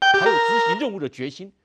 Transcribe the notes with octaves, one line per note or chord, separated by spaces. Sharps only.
G5
G4
A#4